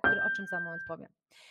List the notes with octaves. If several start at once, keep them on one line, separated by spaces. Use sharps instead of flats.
G6